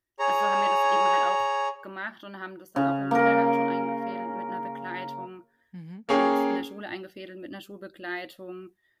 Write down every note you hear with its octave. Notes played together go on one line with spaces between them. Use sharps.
G#4 C#5 A#5
C#3
A#3 A#4
A#3 C#4 G#4 C#5 G5